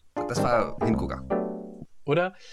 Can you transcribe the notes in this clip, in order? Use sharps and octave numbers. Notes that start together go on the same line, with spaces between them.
D4 F4 G#4
G#2 D#3 G3 C4 D4 G5
C5 D5 D#5 G#5 A#5
A3 A#3 D#4 E4 G4 G#4
C2
F#3 A3 B3 D4 G4 D5